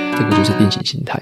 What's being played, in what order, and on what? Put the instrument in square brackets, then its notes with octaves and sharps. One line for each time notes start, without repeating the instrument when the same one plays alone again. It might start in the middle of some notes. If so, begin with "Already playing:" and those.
Already playing: [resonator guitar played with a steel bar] F#3 D4
B2
B2 D#4
F#3